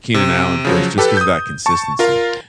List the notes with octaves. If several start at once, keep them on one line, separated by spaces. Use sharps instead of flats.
C3
C#3 F3 F#3
G4 A4 B4
D#6 G6
A5 C#6
F4 A#4 F5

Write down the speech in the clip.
Keenan Allen first just because of that consistency.